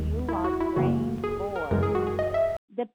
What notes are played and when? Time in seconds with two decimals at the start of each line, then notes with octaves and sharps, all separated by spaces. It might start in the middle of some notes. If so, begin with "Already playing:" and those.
Already playing: D#2 D#3 G#3
0.29 E4
0.44 F#4
0.60 E4
0.76 F#2 C#3 E3 A#3 F#4
1.24 G#4
1.56 A#4
1.71 F#2 C#3 E3 G#3 A#4
1.83 G#4
1.95 F#4
2.07 G#4
2.19 D#5
2.34 E5